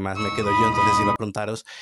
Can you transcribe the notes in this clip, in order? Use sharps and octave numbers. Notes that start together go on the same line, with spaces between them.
E2 B2 G#3 D#4 C#6 E6
B5 D#6
B5 D#6